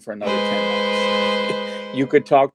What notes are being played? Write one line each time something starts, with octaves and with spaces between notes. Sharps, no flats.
G#3 B4 C5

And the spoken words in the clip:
for another 10 months. you could talk